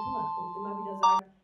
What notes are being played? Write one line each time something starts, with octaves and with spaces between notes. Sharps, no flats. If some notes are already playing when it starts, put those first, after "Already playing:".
Already playing: A5 C6
A#5 D6